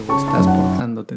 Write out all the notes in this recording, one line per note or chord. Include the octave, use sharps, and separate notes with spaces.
C#3 A5 C#6
A5 C#6
F#2
F#5 A5